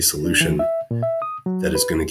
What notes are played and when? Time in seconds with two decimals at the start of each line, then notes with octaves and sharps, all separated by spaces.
0.25 D4
0.41 E3
0.59 E5
0.91 A#2
1.03 E5
1.22 D#6
1.46 F#3
1.75 B4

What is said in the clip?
solution that is going to